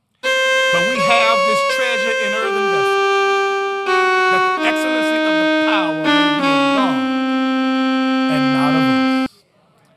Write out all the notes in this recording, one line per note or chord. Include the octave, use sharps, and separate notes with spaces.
C5
C#5
C5
G4
F#4
D#4
D4
C#4
C4